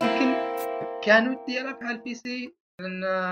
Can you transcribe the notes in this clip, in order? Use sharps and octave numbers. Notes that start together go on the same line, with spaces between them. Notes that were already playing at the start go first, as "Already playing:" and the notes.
A#3 C4 E4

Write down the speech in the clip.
يمكن كان ودي العبها على ال PC لأن